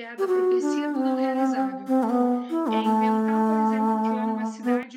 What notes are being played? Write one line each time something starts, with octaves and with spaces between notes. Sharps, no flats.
G4
F#4
D4
C4
C4
A3
B3
E4
A3
A3
B3